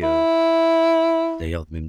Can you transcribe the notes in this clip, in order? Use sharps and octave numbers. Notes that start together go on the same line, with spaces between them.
E4